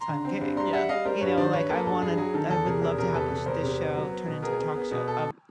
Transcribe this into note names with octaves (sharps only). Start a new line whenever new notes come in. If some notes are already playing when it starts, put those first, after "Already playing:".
Already playing: A#5 C6
D3
C4
G2
G3 A#5 C6
G3 E5 F#5
G3 D#5 F5
G3 A#4 C5
G2 B4 C#5
D#3 C5 D5
G2 B4 C#5
A#3 A4 B4
G2 A4
G2 G#4
F#3 G#4
D#3 A4
E2 A4
C3 G#4 A#4
E2 G#4 A#4
C3 G#4 A#4
E2 A4 B4
C3
E2 A#4 C5
C3
B3
F#3
B3
B2
B3 G#4 A#4
B3
B3
B2
A4